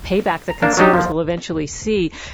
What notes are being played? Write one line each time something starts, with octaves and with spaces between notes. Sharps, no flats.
A#5
A#3 D4
F#3 D4 D#4 G4
F3 A#3